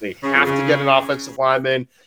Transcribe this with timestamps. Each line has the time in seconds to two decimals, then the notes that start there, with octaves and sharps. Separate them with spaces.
0.23 C#3
0.34 F2
0.45 C#3